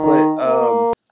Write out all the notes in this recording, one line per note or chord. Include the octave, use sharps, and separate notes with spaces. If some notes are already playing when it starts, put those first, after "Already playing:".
Already playing: D#3
A#3